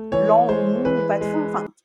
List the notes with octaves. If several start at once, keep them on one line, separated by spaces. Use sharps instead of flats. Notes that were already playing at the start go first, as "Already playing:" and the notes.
Already playing: A3
E3 C#5
G#3 C5
E3 B4
G#3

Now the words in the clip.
lent ou mou ou pas de fond. Enfin,